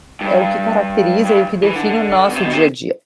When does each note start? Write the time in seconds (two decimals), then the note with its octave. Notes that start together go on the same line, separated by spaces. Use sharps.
0.21 G2
1.25 G2
1.63 E3
1.75 D3
2.28 B2
2.36 C3
2.45 B2
2.53 C3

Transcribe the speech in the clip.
é o que caracteriza e o que define o nosso dia a dia.